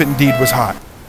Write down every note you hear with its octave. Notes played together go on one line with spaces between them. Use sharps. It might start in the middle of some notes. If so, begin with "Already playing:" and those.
Already playing: C#2 C#3
E5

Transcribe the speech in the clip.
it indeed was hot.